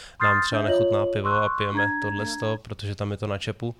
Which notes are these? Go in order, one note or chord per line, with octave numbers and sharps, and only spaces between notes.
C6 D#6 F6 G6 A6 C7
D4 E5 G6
F4 C#5 D#5 F#7
C6 C#6 E6 F#6
D4 A#5 G#6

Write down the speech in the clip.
nám třeba nechutná pivo a pijeme tohle z toho, protože tam je to na čepu.